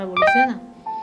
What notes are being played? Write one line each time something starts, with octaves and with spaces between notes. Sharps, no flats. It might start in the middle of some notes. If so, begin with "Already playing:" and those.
D6
D#5
G5